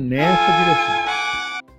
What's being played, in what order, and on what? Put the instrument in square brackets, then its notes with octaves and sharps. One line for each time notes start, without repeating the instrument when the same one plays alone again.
[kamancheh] F4 A4 [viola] G#5
[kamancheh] F#5 D6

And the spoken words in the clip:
nessa direção.